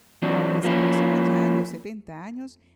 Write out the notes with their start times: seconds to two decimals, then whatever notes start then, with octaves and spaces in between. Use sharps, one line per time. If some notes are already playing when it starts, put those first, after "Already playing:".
0.22 E3 F#3 C4 D4
0.63 F3 A#3 C#4 E4